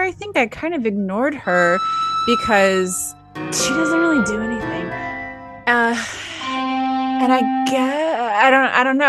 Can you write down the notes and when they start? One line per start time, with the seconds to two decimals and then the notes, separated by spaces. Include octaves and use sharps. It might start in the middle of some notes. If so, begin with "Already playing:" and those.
1.47 E6
3.35 D#3 F#3 B3
3.59 G#3 C5 F5 D6
4.18 A4 A#5
4.41 A5
4.60 B2 A3 E4
4.91 C4 F5 B5
6.41 C4 G5 C6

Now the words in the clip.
I think i kind of ignored her because she doesn't really do anything. Uh and i guess i don't i don't know.